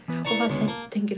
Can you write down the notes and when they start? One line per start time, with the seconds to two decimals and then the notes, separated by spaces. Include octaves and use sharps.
0.08 E3 B3 B4
0.25 E4 B4 D5 A5 A#5 C#6
0.50 C#2 D3 G#3 B3
0.68 A#3 A5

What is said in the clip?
Och vad sä- tänker